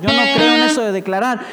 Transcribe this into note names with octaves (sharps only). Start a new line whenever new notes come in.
C#4
D#4